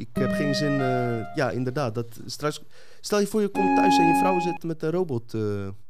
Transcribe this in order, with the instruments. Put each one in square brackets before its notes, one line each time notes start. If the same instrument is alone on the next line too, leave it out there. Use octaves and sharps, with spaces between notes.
[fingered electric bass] G3 [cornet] D#5
[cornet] F5
[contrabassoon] F#2 [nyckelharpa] G#5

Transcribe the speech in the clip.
Ik heb geen zin, uh, ja, inderdaad. Dat straks, stel je voor, je komt thuis en je vrouw zit met de robot, uh,